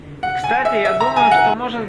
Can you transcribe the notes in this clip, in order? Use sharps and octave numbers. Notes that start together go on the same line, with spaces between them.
F#5
G#5
E5
E5
A#5
G#5
F#5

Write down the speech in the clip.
Кстати, я думаю, что может